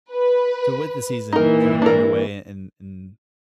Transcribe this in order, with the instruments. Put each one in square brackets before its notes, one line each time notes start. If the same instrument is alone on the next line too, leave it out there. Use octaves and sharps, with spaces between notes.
[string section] B4
[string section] A#2 E3 [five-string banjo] D#4 A#4
[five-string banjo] D4 A#4